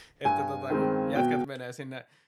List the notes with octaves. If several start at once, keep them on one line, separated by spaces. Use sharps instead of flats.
G2 G#5
D#3 G#3 C4
B2 G5